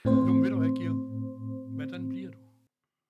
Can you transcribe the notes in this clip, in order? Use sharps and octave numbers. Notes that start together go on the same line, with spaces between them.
A2 C4 C5